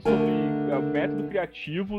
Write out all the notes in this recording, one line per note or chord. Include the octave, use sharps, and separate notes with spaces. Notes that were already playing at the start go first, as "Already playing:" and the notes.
D#2 D3 E3 A3 A#4 G#5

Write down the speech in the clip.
sobre o ah, método criativo